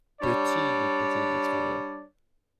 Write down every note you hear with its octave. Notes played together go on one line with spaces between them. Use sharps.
G3 D4 C#5 D5